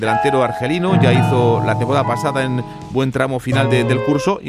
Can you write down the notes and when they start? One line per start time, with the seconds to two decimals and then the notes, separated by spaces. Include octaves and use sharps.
0.04 C#4 A4 E5 F#5 G#5
0.87 A2 C3 D#3 F3 A#3
1.14 D#5 F#5 A5 F6 F#6
2.01 G#3 B5
3.52 A#2 F#3 G#4 C#5
3.83 C5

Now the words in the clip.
delantero argelino, ya hizo la temporada pasada en buen tramo final de- del curso y